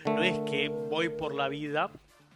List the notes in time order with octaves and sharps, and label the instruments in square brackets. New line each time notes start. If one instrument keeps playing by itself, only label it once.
[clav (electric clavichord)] D3 A3 [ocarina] A#4